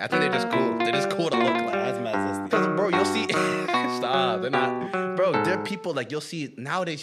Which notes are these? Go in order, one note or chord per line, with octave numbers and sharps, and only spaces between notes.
F#3 B3
A#3
A#2 E4
F4
G3
A#2 F#4
F4
E4
F4
G3
G2
D#3 F#3
G2 F#4
D#3 F#3
F4
B2 F#4
F#3
B2 G4
F#3
G#2 A4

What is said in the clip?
I think they're just cool. They're just cool to look like. Nah, that's mad. Because bro, you'll see. stop. They're not, bro. There are people like you'll see nowadays.